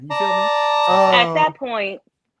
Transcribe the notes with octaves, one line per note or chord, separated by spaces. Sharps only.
D5 A5 A#5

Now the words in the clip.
You feel me? At Um, that point,